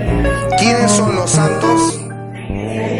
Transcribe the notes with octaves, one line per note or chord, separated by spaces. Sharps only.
A#1
C#5
F#5
A#3
G#3
A#2
D#3
C#5
E4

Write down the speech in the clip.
¿Quiénes son los santos?